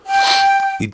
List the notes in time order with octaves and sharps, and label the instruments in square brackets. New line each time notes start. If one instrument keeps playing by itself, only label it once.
[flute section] G5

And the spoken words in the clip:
The